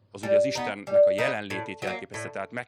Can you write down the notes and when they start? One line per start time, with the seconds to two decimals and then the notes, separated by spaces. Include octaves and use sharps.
0.23 G3
0.55 B3 D#4
0.87 G3
1.18 B3 D#4
1.50 A2
1.82 F#3
1.87 A#3
2.14 A2